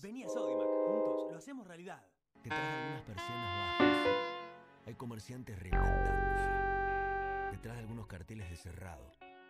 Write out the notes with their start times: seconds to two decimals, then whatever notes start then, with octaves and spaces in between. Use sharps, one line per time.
0.25 D#4 G4 G#4 B4 C5
2.50 D#3
3.18 F4
3.80 D4 F#4
4.05 B4
5.72 F#1 G4